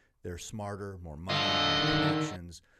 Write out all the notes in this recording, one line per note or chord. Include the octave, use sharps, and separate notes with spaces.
D3 F4 D#5
D#3